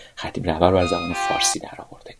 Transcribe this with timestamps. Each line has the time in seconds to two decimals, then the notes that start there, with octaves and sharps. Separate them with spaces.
0.78 F5 D#6
1.11 F4 G4